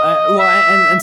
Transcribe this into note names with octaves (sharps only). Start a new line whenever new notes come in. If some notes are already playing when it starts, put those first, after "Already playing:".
Already playing: D#5
E5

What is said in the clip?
uh, well, and, and